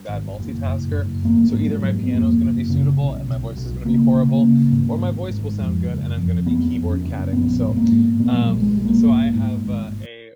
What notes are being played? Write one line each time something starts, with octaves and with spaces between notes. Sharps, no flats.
G#1
F#1
F#1
F#1
G#1 A#3
A#3
G#2 G#3
F#3
G#2
B3
F2 A#3
F#1
C#3
B1
B1
B1
C#3 A#3
C#3
A#3
C#3
G#2
G#1
G#2
F2
F#1
F2
F2 B3
F2
C#4
F#1
A#1 B3
G#2
A#3
G#2
A#2 B3
F#3
G#3
B1
G#3
B1
A#3
G#2
G#2
G#1